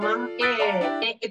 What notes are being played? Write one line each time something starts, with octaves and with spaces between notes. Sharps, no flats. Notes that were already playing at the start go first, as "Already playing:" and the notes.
F4 A4 D5
D#6 E6 F#6 A6 B6 D7
D5 F5 A5 A#5
D4 E4 G4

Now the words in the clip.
más, eh, eh,